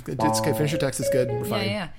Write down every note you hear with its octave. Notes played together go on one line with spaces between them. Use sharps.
A2
C5
C#5
G#4